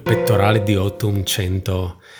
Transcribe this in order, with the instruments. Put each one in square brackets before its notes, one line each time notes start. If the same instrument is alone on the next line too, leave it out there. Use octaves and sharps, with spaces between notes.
[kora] F3 A#4 B4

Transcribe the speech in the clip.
pettorale di 8 100